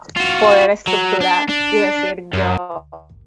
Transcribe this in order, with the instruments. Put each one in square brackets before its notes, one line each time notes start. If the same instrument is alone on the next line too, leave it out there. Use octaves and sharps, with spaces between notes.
[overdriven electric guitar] F4 F#4
F#3
D4
D4
F#2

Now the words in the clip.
poder estructurar y decir yo